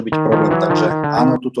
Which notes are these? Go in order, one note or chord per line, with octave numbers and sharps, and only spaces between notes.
D#3
D#3 F3
E3 F#3
D#3 F3
D#3
D3
D#3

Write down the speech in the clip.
byť problém. Takže áno, túto